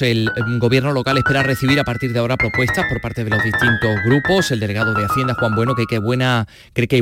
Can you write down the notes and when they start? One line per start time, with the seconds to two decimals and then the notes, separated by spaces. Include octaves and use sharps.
0.27 F#6
0.41 F6
1.11 E6
1.26 F#6
1.40 A#6
1.68 B6
2.40 C7
2.54 B6
2.68 A#6
2.82 A6
3.32 A6
3.39 A#6
3.54 A6
3.61 G6
3.67 G#6
3.82 A#6
3.96 B6
4.11 A#6
4.25 A6
4.39 G#6
4.82 F6
4.95 E6
5.10 D#6
5.24 E6
5.38 F6
5.52 E6
5.67 C#6